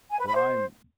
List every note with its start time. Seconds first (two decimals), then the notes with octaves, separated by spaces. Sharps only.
0.11 G#5
0.19 B4
0.27 B5
0.35 C5